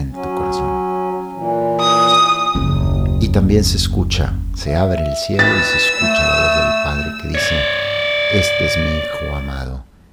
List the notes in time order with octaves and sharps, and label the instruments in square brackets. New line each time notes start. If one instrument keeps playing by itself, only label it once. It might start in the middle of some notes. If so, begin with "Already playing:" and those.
[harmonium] F#3 C#4
A#2 E3
[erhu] D#6
[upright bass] F#1 D#2
[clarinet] E5
[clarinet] B4 [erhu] E6 [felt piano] A6
[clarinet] A3
[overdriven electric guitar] C#5 D5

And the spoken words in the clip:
en tu corazón. Y también se escucha, se abre el cielo y se escucha la voz del Padre que dice, este es mi Hijo amado,